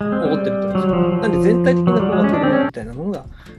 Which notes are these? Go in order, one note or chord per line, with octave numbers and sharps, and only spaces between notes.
G#3
C4
G3
F#3
F3
F3
F#3
G3
G#3
C#4
D4
C4
C#4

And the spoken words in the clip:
起こってると思うんですよ。なんで全体的なこう枠組みみたいなものが